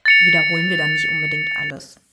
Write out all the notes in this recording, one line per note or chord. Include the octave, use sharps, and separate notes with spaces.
A6 C#7 F7